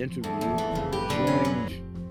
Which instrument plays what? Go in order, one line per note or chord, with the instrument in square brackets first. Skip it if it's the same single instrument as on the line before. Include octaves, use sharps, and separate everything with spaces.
[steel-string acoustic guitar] E2 [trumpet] A4
[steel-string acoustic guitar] E2
E3
C#3
[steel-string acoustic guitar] G4 [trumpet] B4
[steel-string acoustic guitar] D3
C#4
F#3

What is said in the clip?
interviewed joined